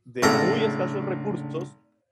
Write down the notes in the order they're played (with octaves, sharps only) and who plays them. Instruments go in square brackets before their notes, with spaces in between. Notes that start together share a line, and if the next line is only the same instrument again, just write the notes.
[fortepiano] G#1 [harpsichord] A2 A4 A#5 [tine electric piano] C#3 D4